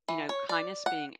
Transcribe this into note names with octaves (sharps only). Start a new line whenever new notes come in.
E3
C#5
D5
F#5